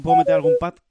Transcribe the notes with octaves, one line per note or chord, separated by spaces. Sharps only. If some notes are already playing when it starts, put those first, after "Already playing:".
F#5
C#5
B4